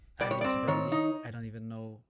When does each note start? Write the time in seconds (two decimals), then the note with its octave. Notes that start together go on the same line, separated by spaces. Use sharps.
0.21 G3 D5
0.31 C#5
0.41 C4 D5
0.67 D#3 C#5
0.92 D#4